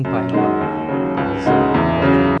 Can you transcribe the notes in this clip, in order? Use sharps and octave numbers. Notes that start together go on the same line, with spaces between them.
F#2
D#3 G#3 D#4 F#4
D#2
C#3 F#3
C#2
C#3 G#3 D#4 F#4
E2
C#3 F#3